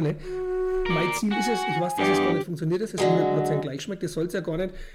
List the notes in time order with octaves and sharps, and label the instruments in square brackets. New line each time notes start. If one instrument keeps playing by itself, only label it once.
[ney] F#4
[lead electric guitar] A#4 D5
[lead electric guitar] F#4 [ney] G#5
[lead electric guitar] E2 [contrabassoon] G2 [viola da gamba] G4
[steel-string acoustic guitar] D3 F#3 G#3